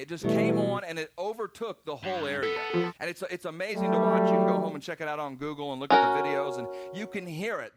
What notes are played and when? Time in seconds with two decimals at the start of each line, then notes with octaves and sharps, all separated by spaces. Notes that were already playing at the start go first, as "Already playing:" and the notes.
0.24 B2 E3 F#3 G3 A3
2.03 G2
2.43 B3 A4
2.74 F3
3.75 F#3 G3 A3
5.90 C#4 F#4 A#4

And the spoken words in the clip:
It just came on and it overtook the whole area. And it's, it's amazing to watch. You can go home and check it out on Google and look at the videos, and you can hear it.